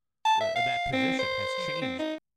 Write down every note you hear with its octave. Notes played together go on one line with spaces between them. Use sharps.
A5
E5
F5
C4
C5
C4
D#4